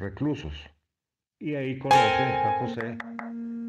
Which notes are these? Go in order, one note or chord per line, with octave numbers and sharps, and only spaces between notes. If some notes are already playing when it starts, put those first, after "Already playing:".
C4 A4 A#4 G#5